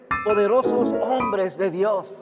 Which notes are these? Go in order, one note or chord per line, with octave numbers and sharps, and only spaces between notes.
D6 E6 A6 C7 D#7
E6 D#7
A3 D#4 F#4 G#4 A#4 B4
A3 A#3 C#4 E4
A#4 C5 C#5 E5
B5 C#6 D#6 D7